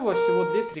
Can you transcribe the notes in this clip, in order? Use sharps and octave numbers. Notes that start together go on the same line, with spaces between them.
A#4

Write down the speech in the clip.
у вас всего 2-3